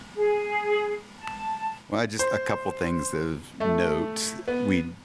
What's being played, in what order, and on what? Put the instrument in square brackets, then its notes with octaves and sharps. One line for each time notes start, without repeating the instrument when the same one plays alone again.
[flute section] G#4
A5
[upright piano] C5
A3
B3